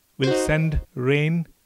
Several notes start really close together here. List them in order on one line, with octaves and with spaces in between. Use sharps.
C5 F#4 D#4